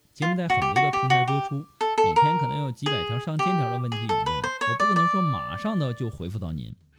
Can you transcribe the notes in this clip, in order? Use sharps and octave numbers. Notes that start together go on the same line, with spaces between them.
F4
F#4
G4
F#4
G4
F#4
G4
A4
A4
A#4
G#4
G4
G#4
A4
B4
C5
C#5
D5
D5